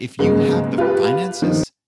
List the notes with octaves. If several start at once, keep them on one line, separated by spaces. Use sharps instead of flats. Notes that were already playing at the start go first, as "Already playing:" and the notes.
G#2 C#3 F#3 G#3 A#3 B3
F4 G4 B4
D#3 F3